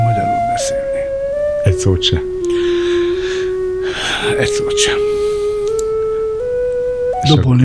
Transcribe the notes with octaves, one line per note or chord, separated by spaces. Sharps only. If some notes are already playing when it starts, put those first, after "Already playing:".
Already playing: F5
C#5
D5
F#4
F4
F#4
G#4
A4
B4
F#5